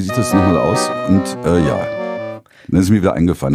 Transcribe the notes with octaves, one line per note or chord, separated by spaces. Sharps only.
B2 D#5
F#3 B3 D#4 G4
B2
F#3 B3 D#4 G4
B2
G3 C4
B2
G3 C4
C#5
A2 D5
F#3 A#3
A2